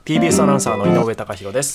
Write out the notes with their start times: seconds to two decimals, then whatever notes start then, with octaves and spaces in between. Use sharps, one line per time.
0.14 A#3 C4 D5
0.29 G3 B3 C4 D#4 G4
0.66 B4
0.84 D3 F3 G#3 C4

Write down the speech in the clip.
TBS アナウンサーの井上貴博です。